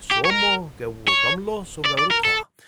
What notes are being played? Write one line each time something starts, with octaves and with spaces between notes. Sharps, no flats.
G4
C#5
A#4
C#5
D5
D5
A#4
A4